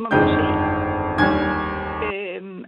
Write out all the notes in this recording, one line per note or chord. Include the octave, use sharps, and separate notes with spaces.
G1 F2 D#3 G#3 D4 G5 G6
D#2 D#3 G3 G#5 G#6